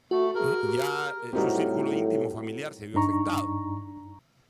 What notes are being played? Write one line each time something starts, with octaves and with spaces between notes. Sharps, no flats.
A3 F#4
G#4 A#4
G4
A2 G3 C4 D#4 F#4 G4 A#4
G2 D4 D#4 A#5 C#6